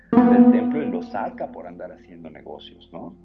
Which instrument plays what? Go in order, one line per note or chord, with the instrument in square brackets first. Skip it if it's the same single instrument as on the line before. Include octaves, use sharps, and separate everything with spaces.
[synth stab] A#3 B3